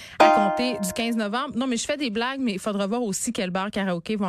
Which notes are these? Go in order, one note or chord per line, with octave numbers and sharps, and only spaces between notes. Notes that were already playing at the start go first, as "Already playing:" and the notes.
D#4 F4 G5